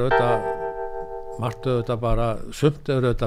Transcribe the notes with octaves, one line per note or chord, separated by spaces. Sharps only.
G4 A#4 E5 G5 A5 G6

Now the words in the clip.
auðvitað margt auðvitað bara sumt auðvitað